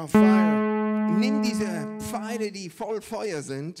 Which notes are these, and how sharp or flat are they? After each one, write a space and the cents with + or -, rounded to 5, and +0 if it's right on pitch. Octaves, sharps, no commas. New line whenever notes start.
G#3 +45